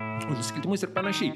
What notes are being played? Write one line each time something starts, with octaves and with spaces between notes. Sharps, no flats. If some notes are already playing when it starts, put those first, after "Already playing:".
Already playing: A2 E4
E4
D#3 D#4